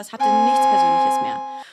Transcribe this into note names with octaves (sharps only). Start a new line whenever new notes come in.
C4 G#5